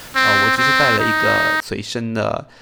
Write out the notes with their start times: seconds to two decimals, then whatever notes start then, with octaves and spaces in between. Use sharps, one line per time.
0.16 C4
0.57 C4
0.99 D#4